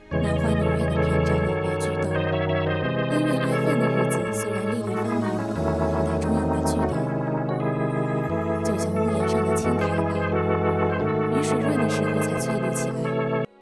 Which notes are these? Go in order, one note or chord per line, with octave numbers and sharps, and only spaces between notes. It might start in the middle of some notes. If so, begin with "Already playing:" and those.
E2 C#3 E3 G#3 C#5
D#5
C#5
D#5
A4 C#5
C#5
D#5
A4 C#5
F#2 D#3 F#3
C#5
C5 D#5
C#5 E5
C#5 E5
C5 D#5
C3 E3 G#3
C5
A4 C#5
A2 G#3
F#4 A4
E4 G#4
D#4 F#4
C#4 E4
E2 D#3 F#3 A3 C#4 E4
C4 D#4
F#4
C3 D#3 G#3 C#4 E4
D#4
E4
F#4
E4 G#4
F#2 E3 A3
A4
G#4
F#4 A4
F#2 E3 G#3 F#4 A4
G#4 C5
E4 G#4
G#4 C5
F#4 A4
C5
G#2 D#3 A3 F#4 A4
C#5
G#4 C5
C3 E3 A3
A4 C#5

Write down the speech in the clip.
男欢女怨的篇章已被剧斗。恩怨爱恨的日子虽然粒粒分明，好歹终有个句点。就像屋檐上的青苔吧。雨水润的时候才翠绿起来，